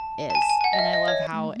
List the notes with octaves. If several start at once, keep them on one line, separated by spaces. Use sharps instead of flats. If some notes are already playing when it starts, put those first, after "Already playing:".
Already playing: A5
A5
G#5
A5
G#5
G#5
F#5
D#5
E5
D#5
C#5